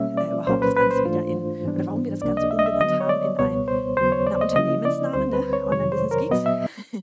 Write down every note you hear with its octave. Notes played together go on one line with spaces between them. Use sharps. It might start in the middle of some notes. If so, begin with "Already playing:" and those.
Already playing: B2 G3 A#3 C#4 E5
D5
C2 A#2 F#3 A#3 C#4 C5
B4
B4
C5
G#2 E3 A3 D4 F4
G#2 E3 G3 B3 D4
C#2 C3 F3 A#3 D4 D5
D#5
E5
D#5
E5
D3 F#3 B3 D#5
C#5
D5
C#2 B2 G3 B3 C#5
C5
D#2 C#3 F#3 B3 C5
C#5
D5
D#5
C#3 F3 A#3 C#4 E4 D#5
D5
D2 D3 G3 C4 C5
B4
C#5
F2 C3 D#3 F#3 C#5
C5
A#4
A#2 F#3 B3 D#5
E5